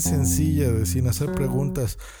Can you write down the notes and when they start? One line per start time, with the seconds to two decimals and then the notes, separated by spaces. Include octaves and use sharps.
0.05 F2
1.27 F#3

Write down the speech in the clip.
sencilla de sin hacer preguntas